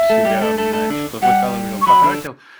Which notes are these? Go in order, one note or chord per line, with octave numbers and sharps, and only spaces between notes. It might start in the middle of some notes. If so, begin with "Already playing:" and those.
Already playing: E5
A3 A4
G3 G4
A3 A4
A3 A4
A3 A4
D3 D4
G3 G4 F#5
C#6
F#3 F#4 B5
D3 D4